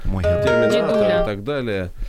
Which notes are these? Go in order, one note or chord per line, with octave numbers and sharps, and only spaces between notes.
G#3
A#4
G#3
G4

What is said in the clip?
Мой герой. Терминатор Дедуля. и так далее.